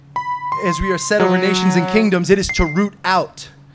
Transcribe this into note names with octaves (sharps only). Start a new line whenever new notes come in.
B5
C6
F#3
C7